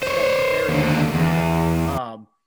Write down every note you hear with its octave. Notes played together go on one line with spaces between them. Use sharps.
C5 C#5
D#2 D3
E2